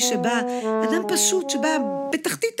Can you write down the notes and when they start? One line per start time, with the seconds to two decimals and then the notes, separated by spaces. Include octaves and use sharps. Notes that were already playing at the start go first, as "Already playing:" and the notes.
Already playing: B3
0.62 A3
1.02 G#3
1.42 C#4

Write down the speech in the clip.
שבא, אדם פשוט שבא בתחתית